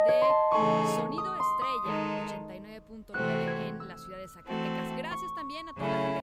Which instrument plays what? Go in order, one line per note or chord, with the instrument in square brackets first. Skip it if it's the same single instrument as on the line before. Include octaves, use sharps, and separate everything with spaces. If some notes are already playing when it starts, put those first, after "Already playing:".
Already playing: [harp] D#5 A5
C#5
C6
A5
[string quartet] C#3 E3 A3 D#4 G#4 [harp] C#6
[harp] D#6
C6
D#6
[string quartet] D#3 G#3 D#4 A4
[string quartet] C3 E3 A3 C4 F#4 [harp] F#6
[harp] G#6
E6
[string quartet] E3 A3 C4 F#4 A4
[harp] C#6
[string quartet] C#3 F#3 A3 C#4 E4